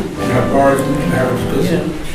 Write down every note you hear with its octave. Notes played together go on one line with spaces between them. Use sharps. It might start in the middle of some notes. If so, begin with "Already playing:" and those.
A2 G3 B3 D5
D3 F3 B3 C5
A2 E3 G3 B3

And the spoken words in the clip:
and Hagar's marriage? Because